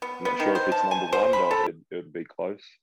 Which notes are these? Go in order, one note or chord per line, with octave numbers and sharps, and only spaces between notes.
B3
B3
D#3
C5
A5
G#5
C5
B5
A4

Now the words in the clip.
I'm not sure if it's number one, but it, it would be close.